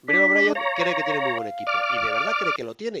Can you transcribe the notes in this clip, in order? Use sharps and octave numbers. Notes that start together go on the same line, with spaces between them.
D4 B6
C#5 F5 A#5
D5 D6 F6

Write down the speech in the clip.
Bill O'Brien cree que tiene muy buen equipo y de verdad cree que lo tiene